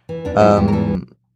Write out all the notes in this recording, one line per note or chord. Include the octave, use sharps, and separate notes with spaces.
E3
E2 D4
G3 E4
E2 G4
A#4
E3 A4